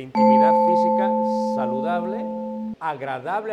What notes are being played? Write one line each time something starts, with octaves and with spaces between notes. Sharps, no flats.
A3 C5